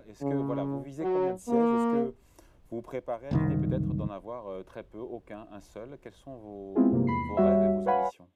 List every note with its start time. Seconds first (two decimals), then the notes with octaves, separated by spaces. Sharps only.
0.21 C#3
1.01 F#3
1.49 A#3
3.31 F#1 C2 D#3
6.75 G#3 B3 C4 E4 F4 G#4
6.91 A#1 G2 C3 A#3
7.07 E2 B5 C7
7.37 D#2 G3 F#4 C#5 E5
7.86 B4 C#5 F5 F#5 G#5 B5